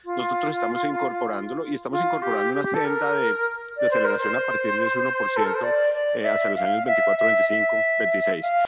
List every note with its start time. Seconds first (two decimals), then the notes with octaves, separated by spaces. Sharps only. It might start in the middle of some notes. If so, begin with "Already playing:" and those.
0.04 F4
1.91 F4
2.22 G4
2.53 G4
2.64 G4
2.74 A4
2.84 A#4
3.77 D5
3.90 C5
4.04 A#4
4.17 C5
5.36 A4
5.44 A#4
5.54 C5
5.63 D5
5.93 D5
6.24 E5
6.55 F5
6.86 E5
7.17 E5
7.48 E5
8.41 F5